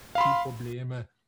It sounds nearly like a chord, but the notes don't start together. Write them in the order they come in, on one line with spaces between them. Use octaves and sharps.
F5 B5 C6